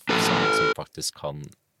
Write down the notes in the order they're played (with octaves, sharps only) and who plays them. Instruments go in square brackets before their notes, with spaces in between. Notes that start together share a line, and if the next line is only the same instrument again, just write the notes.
[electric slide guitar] A2 F3 A#3 D4 A4 B4